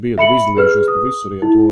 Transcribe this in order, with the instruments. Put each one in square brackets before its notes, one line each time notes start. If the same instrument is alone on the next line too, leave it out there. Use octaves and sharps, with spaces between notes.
[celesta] E5 B5 C#7 F#7
G#4 B4 F6
D#6
E4